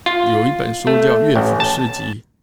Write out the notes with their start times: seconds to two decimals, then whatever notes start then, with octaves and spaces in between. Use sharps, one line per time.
0.06 F4
0.87 A3
1.35 A1
1.60 A5